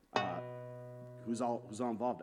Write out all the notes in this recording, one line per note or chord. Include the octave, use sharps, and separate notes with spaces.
B2 B3 F#4